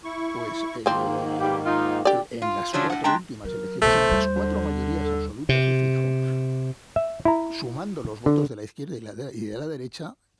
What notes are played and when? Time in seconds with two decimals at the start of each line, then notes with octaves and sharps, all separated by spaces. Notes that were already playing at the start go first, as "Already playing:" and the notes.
0.04 E4 C#6
0.86 G#2 D#3 F3 A#3 C4
1.40 G3 B3 G4
1.65 D#4 F4
2.05 D3 G4 D5
2.42 F4
2.73 C#3 F3 F#3 C#4 D4
2.90 A2 F#5
3.04 G#3 D4 G5 A#5
3.45 F#3 A#4
3.82 B1 E2 A3 C5
4.12 D#2 G3
4.36 D3
5.03 A4
5.49 C3
6.96 E5
7.25 E4 A#5
8.26 D3